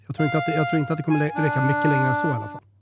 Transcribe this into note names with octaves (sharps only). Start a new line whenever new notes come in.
F5
G#5
D4